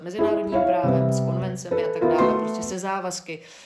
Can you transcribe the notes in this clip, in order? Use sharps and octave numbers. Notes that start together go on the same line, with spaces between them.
E4 G#4
E4 C#5 F5
C3 G3 B3
A4 B4
B3 E4 F4 A#4
A3 B3 F#4 C6